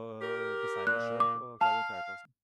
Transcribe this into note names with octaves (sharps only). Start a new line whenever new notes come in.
G4 A#4
A#2 F#6
D6
F5 A5